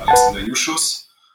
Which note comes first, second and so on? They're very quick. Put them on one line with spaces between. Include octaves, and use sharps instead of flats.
A5 F#5 B4